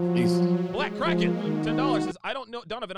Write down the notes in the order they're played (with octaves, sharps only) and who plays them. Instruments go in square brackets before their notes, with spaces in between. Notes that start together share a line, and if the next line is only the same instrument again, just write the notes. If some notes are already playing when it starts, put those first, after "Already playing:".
Already playing: [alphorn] F3 [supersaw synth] F#3
[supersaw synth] G#3
[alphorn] F3 [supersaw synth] A#3
[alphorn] D#3 [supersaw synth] F#4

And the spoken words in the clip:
Jeez. Black Kraken, ten dollars says, "I don't know, Donovan.